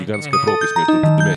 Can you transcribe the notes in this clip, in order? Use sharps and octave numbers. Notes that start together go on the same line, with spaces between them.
C#7
D#6
A4
G6
A#5
D#4
D#3
G6